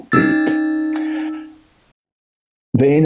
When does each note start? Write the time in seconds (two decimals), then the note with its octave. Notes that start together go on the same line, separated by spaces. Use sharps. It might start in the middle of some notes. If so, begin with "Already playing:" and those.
0.12 C#4 D#4 E6 A6